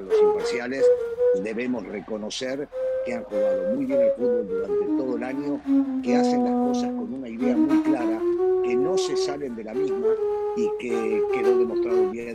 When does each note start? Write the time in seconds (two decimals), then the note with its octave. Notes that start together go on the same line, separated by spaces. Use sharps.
0.10 A4
0.15 G#4
0.39 A#4
0.78 B4
0.98 A#4
1.17 B4
2.73 C5
3.31 C5
3.90 D5
3.93 C#5
4.19 B4
4.48 A#4
4.67 G#4
4.86 D#4
5.06 D4
5.65 C#4
5.84 C4
6.04 B3
7.40 B3
7.54 D#4
7.69 D#4
7.83 D#4
7.98 E4
8.18 F4
8.36 F#4
9.74 G4
9.88 G4
10.02 A4
10.17 G#4
10.90 G4
11.10 G#4
11.29 G4
11.43 G4
11.48 F#4
11.68 F4
11.88 F#4